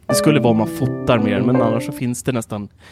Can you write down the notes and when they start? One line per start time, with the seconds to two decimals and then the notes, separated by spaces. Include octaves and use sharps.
0.09 G#3 D5
0.27 A2
0.45 E3
0.63 E3
0.82 C3
1.01 D4
1.18 B3
1.37 C3
1.55 D4 C5
1.72 D4